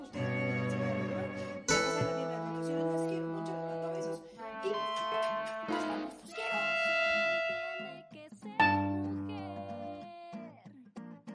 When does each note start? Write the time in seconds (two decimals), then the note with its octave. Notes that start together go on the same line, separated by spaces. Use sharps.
0.12 G2 B2 C#5
1.69 E3 A4 B4
4.39 A3
4.74 C6
5.12 A4 E5
5.68 A3 B3 D#4 F4 B4 F5 B5
6.37 E5 F5
8.60 G2 A5